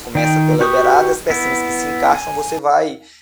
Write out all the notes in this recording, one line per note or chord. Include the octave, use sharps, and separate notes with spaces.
D#3 G5
F#4 G4 B4 C#6 D#6
B3 E4
G#5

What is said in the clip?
começa pela beirada, as pecinhas que se encaixam você vai